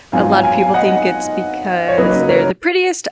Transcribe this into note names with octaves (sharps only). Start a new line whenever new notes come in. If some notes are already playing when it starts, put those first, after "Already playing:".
G#2 F#3 B3 F4 F5 G#5
F5 G#5
D#5 F#5
C#5
C#3 F#3 A#3 D#4 B4 D#5
A#4 C#5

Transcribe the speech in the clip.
A lot of people think it's because they're the prettiest.